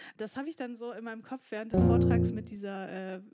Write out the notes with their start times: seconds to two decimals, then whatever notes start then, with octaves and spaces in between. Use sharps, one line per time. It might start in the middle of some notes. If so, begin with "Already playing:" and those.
1.74 F#3
1.77 F2
1.81 A#2
1.85 F3